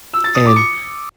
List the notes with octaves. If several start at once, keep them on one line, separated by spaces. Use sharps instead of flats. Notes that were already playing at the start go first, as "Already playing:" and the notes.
E6
A6
D#6
D6
C#7